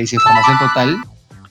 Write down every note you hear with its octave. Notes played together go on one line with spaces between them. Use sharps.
E6
A5
B5
D6
F#6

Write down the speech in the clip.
desinformación total